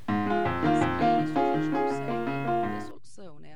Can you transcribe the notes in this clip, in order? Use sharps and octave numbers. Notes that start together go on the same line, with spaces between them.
G#2
G#3 F4
F2
D#3 A#3 F4
F2
D#3 A#3 F4
D#3
C#4 F4 G#4
D#3
C#4 F4 G#4
C#3
A#3 F4
C#3
A#3 F4
G#2